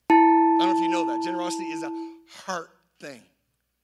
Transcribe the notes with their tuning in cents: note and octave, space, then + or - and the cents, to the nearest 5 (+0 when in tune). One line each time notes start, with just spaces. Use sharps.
E4 +0 A5 +0